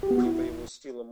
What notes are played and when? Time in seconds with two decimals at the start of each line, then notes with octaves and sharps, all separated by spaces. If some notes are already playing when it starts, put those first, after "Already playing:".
0.03 G4
0.11 B3
0.18 F#4
0.26 E4